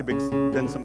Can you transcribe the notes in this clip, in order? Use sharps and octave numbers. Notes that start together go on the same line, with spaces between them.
C#3
C#3
B2
D3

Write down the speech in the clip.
have been some